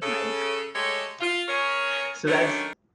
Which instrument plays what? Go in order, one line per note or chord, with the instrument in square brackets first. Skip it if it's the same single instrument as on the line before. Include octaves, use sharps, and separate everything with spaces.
[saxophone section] C#3 A4
G#3 A3 G4 A4 C#5
F4
C#4 G#4 A#4 C#5
D3 D#3 F#3 A3 C#4 D4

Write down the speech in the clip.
Like, so that's